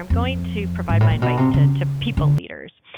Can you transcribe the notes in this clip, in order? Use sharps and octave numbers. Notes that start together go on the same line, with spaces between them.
F2
G#2
A2
A#2
B2
C3
C#3
D3